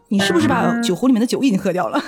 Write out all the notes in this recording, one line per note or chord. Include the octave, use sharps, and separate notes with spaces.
G3
F#3
A2
F3
A#3